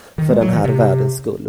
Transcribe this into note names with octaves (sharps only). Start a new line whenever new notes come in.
D#3
G#3
F#3
D#3
C3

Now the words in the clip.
för den här världens skull.